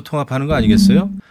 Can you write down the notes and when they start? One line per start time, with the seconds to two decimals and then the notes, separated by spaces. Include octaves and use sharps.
0.50 F4
0.59 A3
0.67 C4
0.76 G3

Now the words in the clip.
통합하는 거 아니겠어요?